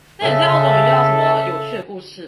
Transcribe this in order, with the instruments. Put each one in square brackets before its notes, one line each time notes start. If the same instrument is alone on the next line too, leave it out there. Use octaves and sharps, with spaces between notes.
[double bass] C#3 [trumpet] A4 [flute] E5